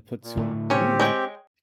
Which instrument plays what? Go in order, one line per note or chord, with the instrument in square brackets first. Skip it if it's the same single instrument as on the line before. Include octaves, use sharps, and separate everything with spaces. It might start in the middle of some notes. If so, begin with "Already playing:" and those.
[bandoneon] A#2
[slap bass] A2 D3 A3
[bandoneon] C4 G4 [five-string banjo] C#4 C#5
[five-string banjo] G#3 C#5 G5